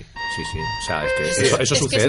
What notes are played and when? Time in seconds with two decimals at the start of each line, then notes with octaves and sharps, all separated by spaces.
0.17 A#5
0.59 A#5
1.01 C5